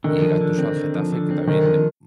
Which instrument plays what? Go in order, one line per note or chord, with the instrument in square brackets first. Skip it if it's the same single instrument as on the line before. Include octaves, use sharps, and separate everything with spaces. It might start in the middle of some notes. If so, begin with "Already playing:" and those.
[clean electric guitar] D3 [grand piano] D#3
[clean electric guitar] F3
D3
C4
D3
F3
D3
C4
[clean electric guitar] D3 [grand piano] D#3
[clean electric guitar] F3